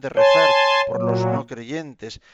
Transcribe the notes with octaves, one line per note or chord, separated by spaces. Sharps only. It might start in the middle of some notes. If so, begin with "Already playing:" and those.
C#5 G#5 A5 C6
A#2 F#3